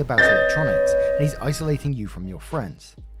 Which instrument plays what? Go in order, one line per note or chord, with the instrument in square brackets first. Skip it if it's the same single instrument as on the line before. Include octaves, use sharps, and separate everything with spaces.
[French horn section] C4 B4 C#5 [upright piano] D#5 G6 A6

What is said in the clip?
about electronics, and he's isolating you from your friends.